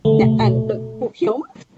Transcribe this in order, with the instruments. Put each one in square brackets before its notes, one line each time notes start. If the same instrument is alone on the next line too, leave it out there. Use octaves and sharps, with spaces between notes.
[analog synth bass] D3 [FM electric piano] A3
[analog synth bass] C3
B2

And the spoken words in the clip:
អ្នកដូចពួកខ្ញុំ